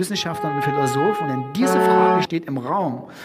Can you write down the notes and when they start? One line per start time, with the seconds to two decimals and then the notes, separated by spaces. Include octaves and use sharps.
0.13 G#4
1.61 F#3 A3